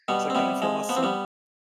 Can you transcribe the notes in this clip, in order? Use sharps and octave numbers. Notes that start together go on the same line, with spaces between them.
B2 G3 B3
C4
C3 G3 B3
F3 G#3
F3 B3
C4
G3 B3